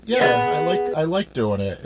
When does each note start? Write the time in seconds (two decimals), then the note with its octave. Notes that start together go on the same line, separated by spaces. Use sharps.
0.21 B3 G#4
0.67 G#4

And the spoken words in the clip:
Yeah, Yeah. I like I like doing it.